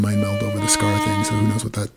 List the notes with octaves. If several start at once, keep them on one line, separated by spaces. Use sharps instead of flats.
D5
D#4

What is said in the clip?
mind meld over the scar thing. So who knows what that